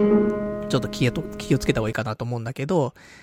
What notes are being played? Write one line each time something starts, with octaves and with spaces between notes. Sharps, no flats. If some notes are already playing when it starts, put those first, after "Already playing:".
Already playing: G#3
G#3